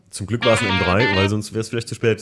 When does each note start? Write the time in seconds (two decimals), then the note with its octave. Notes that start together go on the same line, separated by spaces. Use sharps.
0.43 A#3
0.57 B3
0.70 A#3
1.00 D4
1.14 D#4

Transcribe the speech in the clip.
Zum Glück war es ein M3, weil sonst wäre es vielleicht zu spät.